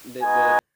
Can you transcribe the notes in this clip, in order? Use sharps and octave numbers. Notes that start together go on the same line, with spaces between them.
G#3 B3 D#4 F#4 G#5